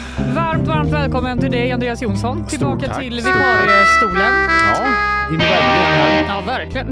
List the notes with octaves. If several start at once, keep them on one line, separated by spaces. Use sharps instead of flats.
C#2 C3 G#3
E2 C3 G3
D#2 D#3 A#3
C3 F3
G#2
E1 B2 D4
F#4
E5
G4
E4
G#4
D#4 G4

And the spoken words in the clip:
Varmt, varmt välkommen till dig Andreas Jonsson. Tillbaka tack, till vikariestolen. Ja, in i värmen igen här. Ja, verkligen.